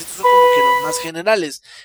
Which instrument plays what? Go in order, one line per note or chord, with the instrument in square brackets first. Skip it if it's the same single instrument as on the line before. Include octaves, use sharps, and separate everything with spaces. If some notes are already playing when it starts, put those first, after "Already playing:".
[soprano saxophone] B4 [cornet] B5